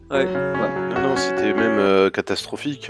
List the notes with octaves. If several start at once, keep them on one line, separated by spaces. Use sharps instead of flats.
F#3
C#3
C#4
F#3
F#4
C#4
F#4
C#4